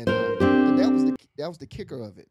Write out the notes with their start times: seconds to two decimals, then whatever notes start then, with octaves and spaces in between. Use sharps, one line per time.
0.07 A#4 C5
0.40 C4 D4 G4